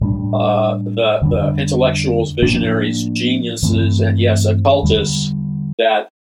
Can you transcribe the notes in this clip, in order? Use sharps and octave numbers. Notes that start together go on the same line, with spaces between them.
A2 G3 D4
F2 D3 G3 D4
A2 F3 A#3 D4
G2 E3 A3 C4
E2 D3 G3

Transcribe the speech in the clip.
uh, the the intellectuals, visionaries, geniuses, and yes, occultists that